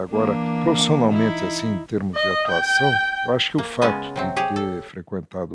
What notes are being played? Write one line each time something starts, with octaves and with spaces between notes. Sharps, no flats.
E3 A#3 D4
D#4 E4
D#5
G5
A#3
C#3 G#3 B3 C#4 G#5 A5
C3 F#3 C4
G4 G#4 C#5
A4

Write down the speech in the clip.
Agora, profissionalmente, assim, em termos de atuação, eu acho que o fato de ter frequentado